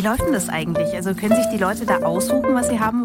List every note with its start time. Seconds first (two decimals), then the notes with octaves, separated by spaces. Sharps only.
0.19 F3 C5
0.38 A#1
0.56 A3
0.75 A2 D5
0.94 F3
1.12 A#1
1.31 A#3 E5
1.50 E2
1.69 D4
1.88 E3 C5
2.02 D5
2.06 A#3
2.15 C5
2.25 E2 D5
2.44 A#3 C5
2.62 F2 D5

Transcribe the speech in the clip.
läuft denn das eigentlich? Also können sich die Leute da aussuchen, was sie haben